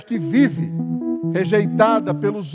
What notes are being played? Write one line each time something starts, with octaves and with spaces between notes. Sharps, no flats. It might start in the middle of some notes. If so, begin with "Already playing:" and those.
E4
E3
E3
B3
E4
E3
E3
B3
D4
D3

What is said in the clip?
que vive, rejeitada pelos